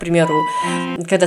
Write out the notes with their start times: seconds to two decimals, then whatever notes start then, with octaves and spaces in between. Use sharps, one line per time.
0.22 B5
0.60 F3 C4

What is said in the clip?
примеру, когда